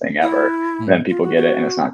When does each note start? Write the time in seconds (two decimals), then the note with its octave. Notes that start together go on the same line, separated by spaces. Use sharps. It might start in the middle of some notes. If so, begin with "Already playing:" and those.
0.22 E4
1.09 F4
1.23 F#4
1.37 F#4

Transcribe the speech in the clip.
thing ever," Hmm. then people get it, and it's not